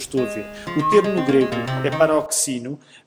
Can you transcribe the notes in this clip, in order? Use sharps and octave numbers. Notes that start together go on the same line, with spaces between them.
G#3
F3
D#3
F3
G#3
C4
A#3
G#3
A#2 A#3
C3 C4
D#3 D#4